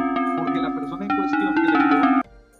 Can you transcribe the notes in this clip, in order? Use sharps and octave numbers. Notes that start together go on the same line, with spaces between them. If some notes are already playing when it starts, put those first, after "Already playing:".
Already playing: C4 C#4 F4
C4
C4
C#4
D4
D#4
E4
D#4
C#4
D4
C#4
C4